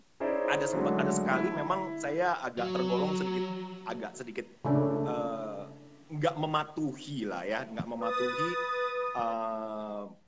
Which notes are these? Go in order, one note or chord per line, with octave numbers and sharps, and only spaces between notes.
C#4 D#4 E4 G#4 C5 D5
D3 F#3 G#3 A3
E4
F#3
C#3 A3 D4
B4 D#6 A6